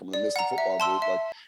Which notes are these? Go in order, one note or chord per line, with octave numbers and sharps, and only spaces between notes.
D5
F#5 A#5
E5
A5 C6 E6
E5